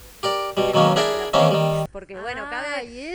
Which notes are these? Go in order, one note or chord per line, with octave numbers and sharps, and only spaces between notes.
G4 A#4 D5
B2 G3
B2 D#3 F#3 A#3 C#4
D4 E4 G#4 A#4 D5 E5
D#3 E3 A#3 C4 C#4 D#4
D#3 G3